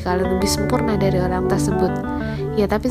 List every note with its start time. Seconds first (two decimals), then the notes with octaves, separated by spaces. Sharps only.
0.08 G4
0.25 B3 F#4
0.40 D4 G4
0.49 F#4
0.57 D4 G4
0.65 F#4
0.73 D4 A4
0.84 G4
0.90 B3
0.95 E4
1.06 E4
1.38 F#4
1.55 D4
1.71 F#3 A3
1.88 G3 B3
2.04 B3 D4
2.20 A3
2.37 B3 G4
2.47 A4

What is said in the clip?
kalian lebih sempurna dari orang tersebut. Ya tapi